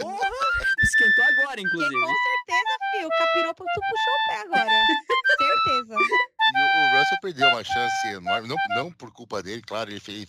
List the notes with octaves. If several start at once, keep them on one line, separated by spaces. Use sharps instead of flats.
G5
E6
F6
G6
A6
A6
G6
F6
D6
B5
B5
A5
G5
E5
F5
G5
A5
G5
A5
C6
G6
E6
D6
B5
A5
G5
F5
G5
F5
G5
F5